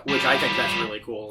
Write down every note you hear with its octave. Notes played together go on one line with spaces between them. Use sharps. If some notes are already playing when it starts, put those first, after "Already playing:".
F3 G3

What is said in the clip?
which I think that's really cool.